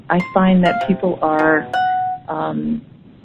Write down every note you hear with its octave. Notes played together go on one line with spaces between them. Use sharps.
C6
F5
C3
B2
F#5